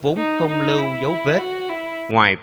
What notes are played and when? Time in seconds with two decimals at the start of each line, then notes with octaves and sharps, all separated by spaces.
0.16 D#4
0.47 D#4
0.78 E4
1.08 E4
1.39 F#4
1.69 E4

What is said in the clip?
vốn không lưu dấu vết, ngoài